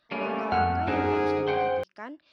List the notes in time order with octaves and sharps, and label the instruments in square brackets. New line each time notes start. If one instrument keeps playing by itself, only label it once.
[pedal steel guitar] G3 A#3 C#4 [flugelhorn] A3
[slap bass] F2 [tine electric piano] F#5 [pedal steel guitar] F6
[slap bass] F#2 [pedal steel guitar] D3 D#4 C5 [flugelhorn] G#4
[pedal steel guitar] C5 F#5 G5